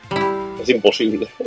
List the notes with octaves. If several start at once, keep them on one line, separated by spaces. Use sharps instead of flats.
G3 E4 G4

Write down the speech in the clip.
Es imposible.